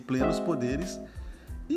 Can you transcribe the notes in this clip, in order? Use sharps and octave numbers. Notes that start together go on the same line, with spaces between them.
G#3 C4 F#4 D#5 E5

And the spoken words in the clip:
plenos poderes e